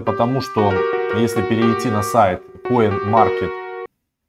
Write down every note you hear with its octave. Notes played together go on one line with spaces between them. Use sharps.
G4
F#4
A#4
G4
F#4 A#4
F#4 A#4
F#4
G4
F#4
G4
G4
F#4 A#4